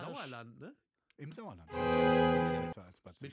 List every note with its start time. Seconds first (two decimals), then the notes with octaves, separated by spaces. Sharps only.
1.72 E2 G#4 B4 C5 G5